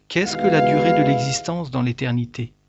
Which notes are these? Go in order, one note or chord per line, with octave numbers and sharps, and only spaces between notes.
D#2 B2 E3 G#3 E4 F5